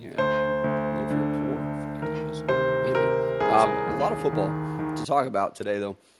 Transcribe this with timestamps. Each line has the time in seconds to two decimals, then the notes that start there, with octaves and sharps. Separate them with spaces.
0.18 D2 C5
0.64 D2
1.10 D3
1.56 D2
2.02 D#3 A#4
2.48 C3 C5
2.94 C3 A#4
3.40 C2 G#4
3.87 D#2
4.33 D#3
4.79 D#3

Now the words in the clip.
Yeah. If you're poor, Freaking imbecile. maybe. um, a lot of football to talk about today, though.